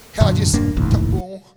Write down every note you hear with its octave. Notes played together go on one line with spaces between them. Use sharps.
F#2 A#2 D3 F#3
E1 G2 A#3 D4
F1 A#1 D#2 A2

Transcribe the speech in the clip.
Ela diz, tá bom,